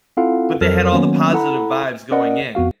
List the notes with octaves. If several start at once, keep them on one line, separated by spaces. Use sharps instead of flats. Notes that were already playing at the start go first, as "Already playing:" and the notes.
C4 E4 F4 A4 F5 F#5
F2 F#3 A4 A#4 F6
D#3 F#3 A#3 B3 C#4
E4 A4 F#5 A#5 B5
C#4 A#4 D5 D#5 F#5
F2 B3 F#4 F5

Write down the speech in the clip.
but they had all the positive vibes going in.